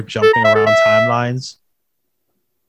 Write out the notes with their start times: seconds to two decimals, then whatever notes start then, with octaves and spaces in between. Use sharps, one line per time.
0.23 A4
0.34 A#5
0.45 E5
0.55 A4
0.66 E5